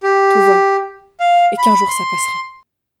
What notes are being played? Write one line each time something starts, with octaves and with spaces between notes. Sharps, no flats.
G4
F5
B5
C6